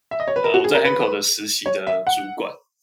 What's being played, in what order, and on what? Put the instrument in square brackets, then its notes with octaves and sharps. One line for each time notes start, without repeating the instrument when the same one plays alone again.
[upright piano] E5
D#5
C#5
B4
A#4
F#4
G#4
A#4
B4
C#5
E5
F#5